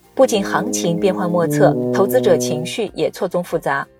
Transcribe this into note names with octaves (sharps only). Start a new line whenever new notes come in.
G#2
D3
B2
B2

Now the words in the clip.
不仅行情变幻莫测，投资者情绪也错综复杂。